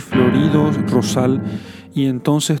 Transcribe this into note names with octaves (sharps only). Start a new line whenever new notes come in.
F#2 A2 D#3 G3 G#3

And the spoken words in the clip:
florido rosal y entonces